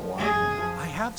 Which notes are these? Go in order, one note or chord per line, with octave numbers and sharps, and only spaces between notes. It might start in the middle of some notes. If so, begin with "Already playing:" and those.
Already playing: F3
F#2 G#4
F3